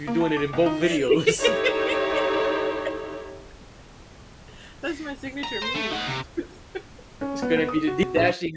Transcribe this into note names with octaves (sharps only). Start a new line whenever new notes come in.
A#3
A5
D6
C#2
D#4
E3
D#4 E4 G4 A4 C#5
A#5
C5
A3
D#4 F#5
C3
C#4
B3
B3
D#6
F#4
A#1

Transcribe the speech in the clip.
you doing it in both videos. That's my signature move. it's gonna be the D- dashing